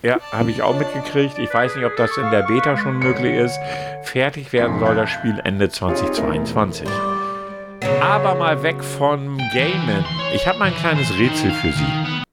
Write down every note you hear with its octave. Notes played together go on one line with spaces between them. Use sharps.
D5 A5
D4 F4 C#5 D#5
D5
B4
G#4
G#4
A4
C#6
F5
C#6
B4
G#3
D3 C#5 C#7
B1 F#2 F3 G5 C6 B6
E5 F5 A5 F#6 G6
C4 D#4 F4 G4 G#4 C#5
E1 A3 B3 E4 A#4
G3 C5 D5
C#3 F#3 B3
G5
E3
C6
C#5
E3
C5
D#3
F5
D#3
B3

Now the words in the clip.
Ja, habe ich auch mitgekriegt. Ich weiß nicht, ob das in der Beta schon möglich ist. Fertig werden soll das Spiel Ende 2022. Aber mal weg vom Gamen. Ich habe mal ein kleines Rätsel für Sie.